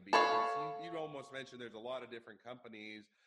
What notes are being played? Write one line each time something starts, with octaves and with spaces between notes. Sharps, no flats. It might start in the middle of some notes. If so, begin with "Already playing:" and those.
A4 B4 C#5 F5